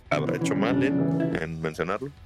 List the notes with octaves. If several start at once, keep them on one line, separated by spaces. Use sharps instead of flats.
B2 D3
E3
E3 C#4
G3
C#3 D4
E3
E4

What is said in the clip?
¿Habrá hecho mal en, en mencionarlo?